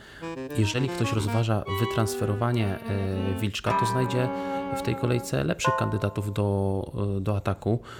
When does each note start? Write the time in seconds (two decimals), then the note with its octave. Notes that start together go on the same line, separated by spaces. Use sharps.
0.21 E3
0.36 C3
0.49 D3
0.62 D#4
0.74 B2
0.87 F3
1.04 C#4
1.16 D2
1.27 A#3
1.66 G4 B5 C#6
2.01 B3
2.50 A#3
2.84 A3 A#3
3.14 A3 C4
3.66 F#2 G3
4.04 C#4
5.64 C5 E5 A5 C6